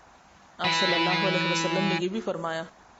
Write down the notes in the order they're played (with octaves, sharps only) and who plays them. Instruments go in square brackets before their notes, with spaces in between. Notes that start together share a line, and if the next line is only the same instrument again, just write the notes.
[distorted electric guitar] E3 B4